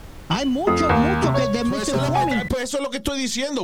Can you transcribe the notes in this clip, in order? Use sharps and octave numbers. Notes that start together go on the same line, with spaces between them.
F#7
F2
D#2
C3
C#5
C3
G#5
B6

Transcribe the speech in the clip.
Hay mucho, mucho que de Pues eso, es lo misinforming. que, pues eso es lo que estoy diciendo.